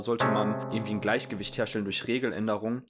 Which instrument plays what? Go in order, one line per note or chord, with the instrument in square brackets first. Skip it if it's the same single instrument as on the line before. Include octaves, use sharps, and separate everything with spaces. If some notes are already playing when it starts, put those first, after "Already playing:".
[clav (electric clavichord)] C3 G#3 A3 C#4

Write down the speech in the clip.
sollte man irgendwie ein Gleichgewicht herstellen durch Regeländerungen?